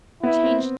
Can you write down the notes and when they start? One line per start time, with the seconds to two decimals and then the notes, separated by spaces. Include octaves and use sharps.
0.23 B3 E4
0.43 C4